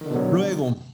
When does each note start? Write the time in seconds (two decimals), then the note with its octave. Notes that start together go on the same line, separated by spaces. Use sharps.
0.01 D#3
0.06 D3
0.11 B2
0.16 F#3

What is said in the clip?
Luego,